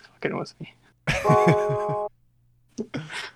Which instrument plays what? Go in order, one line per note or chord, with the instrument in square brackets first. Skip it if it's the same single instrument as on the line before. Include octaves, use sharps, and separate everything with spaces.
[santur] G#3 F#4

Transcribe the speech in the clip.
fucking with me